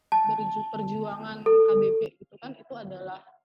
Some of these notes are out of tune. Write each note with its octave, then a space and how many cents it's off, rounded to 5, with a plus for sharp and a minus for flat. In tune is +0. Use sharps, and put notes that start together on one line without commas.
A5 -5
A4 +20